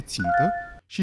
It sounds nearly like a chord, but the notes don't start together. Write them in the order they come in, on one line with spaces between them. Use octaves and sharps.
F#6 F5 F6 A6